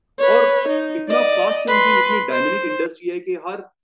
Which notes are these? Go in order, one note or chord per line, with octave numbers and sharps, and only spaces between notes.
B4 C#5
D#4
D5 D#5
B4 C6
C5